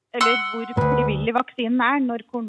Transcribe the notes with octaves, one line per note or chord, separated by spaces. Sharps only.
F#5 C6 E6
D2 G#2 B4